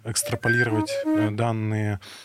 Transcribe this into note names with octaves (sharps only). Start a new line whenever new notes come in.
D5
G6
D#4
C#5
D#4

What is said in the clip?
экстраполировать э, данные